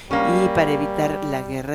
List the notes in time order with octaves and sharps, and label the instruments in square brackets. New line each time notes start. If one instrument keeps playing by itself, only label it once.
[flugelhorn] G3 [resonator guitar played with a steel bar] A#3 C#4